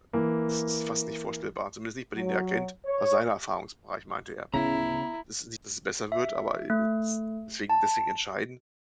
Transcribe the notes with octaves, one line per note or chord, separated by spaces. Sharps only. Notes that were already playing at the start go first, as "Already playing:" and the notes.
E3 A#3
F#3
C#5
D1 C#3 B3 C#4 E4 A#5
E5
A3
A5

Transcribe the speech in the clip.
Das ist fast nicht vorstellbar. Zumindest nicht bei denen, der er kennt. Aus seiner Erfahrungsbereich meinte er. Das ist nicht, dass es besser wird, aber deswegen, deswegen entscheiden.